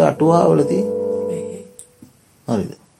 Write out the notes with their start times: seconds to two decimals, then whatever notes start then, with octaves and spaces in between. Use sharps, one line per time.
0.18 G2 A3 A#4 B4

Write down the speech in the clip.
අටුවාවලති හරිද